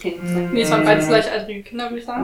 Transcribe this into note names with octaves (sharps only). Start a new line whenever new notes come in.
F3
D#3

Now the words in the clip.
Kind drin. Nee, es waren beides gleichaltrige Kinder, würde ich sagen.